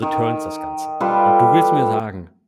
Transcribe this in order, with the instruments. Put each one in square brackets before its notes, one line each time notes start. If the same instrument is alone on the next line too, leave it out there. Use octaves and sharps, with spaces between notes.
[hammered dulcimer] D#3
G3 F4 A4 B4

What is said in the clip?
returns das Ganze. Und du willst mir sagen,